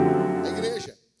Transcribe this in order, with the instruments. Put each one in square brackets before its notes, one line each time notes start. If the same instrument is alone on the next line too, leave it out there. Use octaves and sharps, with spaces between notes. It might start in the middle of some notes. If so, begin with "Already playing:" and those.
Already playing: [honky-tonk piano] F#2 D3 F3 A3 C4 [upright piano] F#4 G4